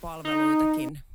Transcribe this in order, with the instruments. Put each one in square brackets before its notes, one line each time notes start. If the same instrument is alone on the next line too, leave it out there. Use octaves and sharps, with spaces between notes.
[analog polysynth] D#4